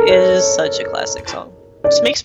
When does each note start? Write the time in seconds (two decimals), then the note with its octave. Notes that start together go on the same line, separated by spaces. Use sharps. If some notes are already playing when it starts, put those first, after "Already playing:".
Already playing: A4 A#4
0.09 C#5
1.84 D5